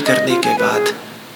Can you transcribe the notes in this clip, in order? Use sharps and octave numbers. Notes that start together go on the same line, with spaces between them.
D#5
F4
G#5
B4
G#4